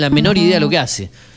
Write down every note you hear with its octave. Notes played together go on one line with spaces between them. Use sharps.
D4
A3
D#3
G3
G#3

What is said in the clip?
la menor idea de lo que hace.